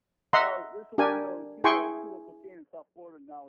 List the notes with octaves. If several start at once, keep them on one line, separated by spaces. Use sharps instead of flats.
D#5 E5 F#5 A#5 C6
D4 G4 A#4 G#5
E4 G#4 G5 G#5 C6 C#6